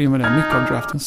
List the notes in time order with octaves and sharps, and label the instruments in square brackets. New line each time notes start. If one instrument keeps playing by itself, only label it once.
[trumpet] D#4 [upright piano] F6 G#6
[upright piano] D6 F6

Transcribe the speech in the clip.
in med det mycket av draftens